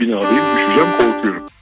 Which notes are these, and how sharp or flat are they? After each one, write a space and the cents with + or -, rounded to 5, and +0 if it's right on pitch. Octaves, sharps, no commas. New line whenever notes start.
D4 +0 G4 +5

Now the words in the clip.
binadayım düşeceğim korkuyorum.